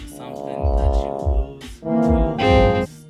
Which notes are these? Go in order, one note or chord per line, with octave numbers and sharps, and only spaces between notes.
C#2
D#3 E3 A#3 C4
G#1 F#2 A#2 F3 C4 G#4 C5 G5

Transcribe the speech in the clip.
something that you lose to lose